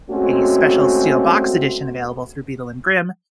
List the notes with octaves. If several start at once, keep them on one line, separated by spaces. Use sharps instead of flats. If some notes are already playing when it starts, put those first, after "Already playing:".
G#3 A3 C4 C#4 F#4